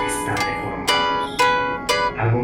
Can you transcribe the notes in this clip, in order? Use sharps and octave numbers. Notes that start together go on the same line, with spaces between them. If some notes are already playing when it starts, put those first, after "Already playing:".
Already playing: D4 G#4 B4
D4 G#4
C#4 G#4 B4 D5
C#4 G#4 B4
C#4 G#4 B4 D5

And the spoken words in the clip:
están deformados. Hago